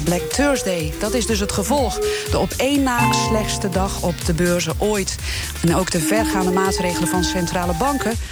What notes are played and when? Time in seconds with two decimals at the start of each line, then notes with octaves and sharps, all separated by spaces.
0.01 D#4
0.14 A#4
0.34 F#5
0.49 B4
0.91 E4
1.06 G4
1.21 F4
1.40 B4
1.65 A3
1.78 F#5
1.94 G#4
2.98 C3 A#3 A5 C6
6.01 D#4
6.16 A5
6.33 G#4
6.53 B6
6.78 A5
6.94 D#4
7.06 G6
7.24 A5
7.62 G5
7.84 A6
8.00 G4